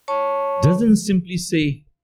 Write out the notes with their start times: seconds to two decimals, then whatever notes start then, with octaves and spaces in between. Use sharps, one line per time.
0.08 C#5 A5 C#6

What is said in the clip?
Doesn't simply say